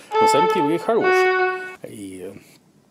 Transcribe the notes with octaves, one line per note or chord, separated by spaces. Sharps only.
A4
F#4